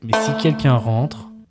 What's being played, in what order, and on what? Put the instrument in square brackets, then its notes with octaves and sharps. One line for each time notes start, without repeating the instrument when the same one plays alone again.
[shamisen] A3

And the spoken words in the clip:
mais si quelqu'un rentre,